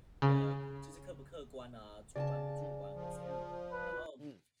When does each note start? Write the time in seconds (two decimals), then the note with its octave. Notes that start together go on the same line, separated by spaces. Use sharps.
0.22 C#3
2.16 C#3 D5 G#5 A5
2.95 F3
3.72 B4